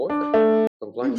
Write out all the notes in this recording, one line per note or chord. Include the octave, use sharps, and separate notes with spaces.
D4
A3